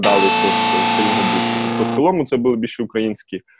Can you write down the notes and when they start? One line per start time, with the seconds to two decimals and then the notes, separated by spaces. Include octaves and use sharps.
0.04 A#2 A4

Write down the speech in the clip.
дало якогось е, сильного бусту. Тобто, в цілому, це були більше українські